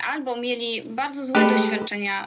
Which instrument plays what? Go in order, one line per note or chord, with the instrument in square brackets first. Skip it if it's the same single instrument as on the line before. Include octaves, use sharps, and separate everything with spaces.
[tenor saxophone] G#3 [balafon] A3 [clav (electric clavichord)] G4 A4 B4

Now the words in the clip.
albo mieli bardzo złe doświadczenia